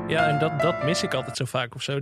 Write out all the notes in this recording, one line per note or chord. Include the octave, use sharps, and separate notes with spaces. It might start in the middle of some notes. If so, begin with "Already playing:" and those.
Already playing: A#1 A2 F3
F5
E5
D5